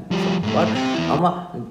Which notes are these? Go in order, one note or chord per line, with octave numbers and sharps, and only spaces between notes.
F3 G3
G#2 A3
C4 G4
E2 E4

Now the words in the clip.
falan var. Amma